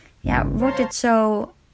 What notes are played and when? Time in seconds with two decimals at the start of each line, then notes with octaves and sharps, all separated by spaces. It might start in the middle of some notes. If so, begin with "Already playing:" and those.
0.24 G#1 C#2 G2
0.60 C5 C#5 F5 A5 A#5 C6